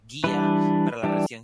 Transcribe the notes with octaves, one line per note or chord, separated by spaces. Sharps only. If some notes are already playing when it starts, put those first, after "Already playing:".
E3 G3 D4 B4
E3 G3 D4